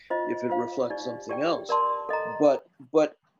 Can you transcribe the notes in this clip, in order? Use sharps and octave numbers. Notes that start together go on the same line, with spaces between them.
F4 C5 D#5
F4 C5 F5
D#4 G4 D5
G4 D5 G5
A#4 D5 A5 C6
A4 D#5 A#5